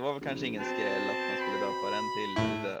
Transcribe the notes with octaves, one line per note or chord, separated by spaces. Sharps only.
A#1
B2 C4 A5
B5
A2 A3 E4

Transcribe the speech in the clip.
var väl kanske ingen skräll att man skulle döpa den till The